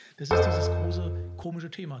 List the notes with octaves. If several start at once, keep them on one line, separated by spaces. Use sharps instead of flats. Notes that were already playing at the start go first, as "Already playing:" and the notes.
F2 A4 C5 D#5